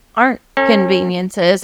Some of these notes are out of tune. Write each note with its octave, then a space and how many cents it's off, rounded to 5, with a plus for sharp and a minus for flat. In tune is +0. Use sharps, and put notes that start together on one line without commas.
C#4 -35 A4 +25